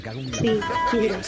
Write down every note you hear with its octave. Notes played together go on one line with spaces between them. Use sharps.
D#5
F#4
E4
E4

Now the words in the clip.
cago en Sí,